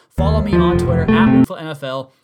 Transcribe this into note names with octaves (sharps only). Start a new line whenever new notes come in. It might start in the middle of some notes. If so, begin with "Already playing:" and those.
D#2
F3
F1
F1
A3
C3